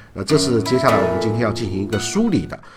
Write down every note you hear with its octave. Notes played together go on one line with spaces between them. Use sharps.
F#2
E4
F2 A#2 E3 A4 E5 A#5
F#5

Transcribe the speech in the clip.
那这是接下来我们今天要进行一个梳理的。